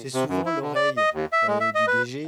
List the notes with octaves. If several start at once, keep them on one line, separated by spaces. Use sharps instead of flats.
C3
F#2
E4
D3
D5
D#5
D#2
E5
G#3
E5
D#5
B4